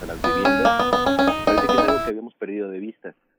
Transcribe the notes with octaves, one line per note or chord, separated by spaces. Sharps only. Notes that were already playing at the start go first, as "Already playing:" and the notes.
B3
C#4
A#3
B3
B3
C#4
C#4
D#4
D#4
B3
B3
D#4
E4